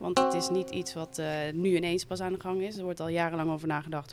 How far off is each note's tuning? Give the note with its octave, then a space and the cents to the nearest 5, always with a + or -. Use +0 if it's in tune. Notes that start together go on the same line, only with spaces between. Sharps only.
C4 +20 F#4 +10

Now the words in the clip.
Want het is niet iets wat nu ineens pas aan de gang is. Er wordt al jarenlang over nagedacht.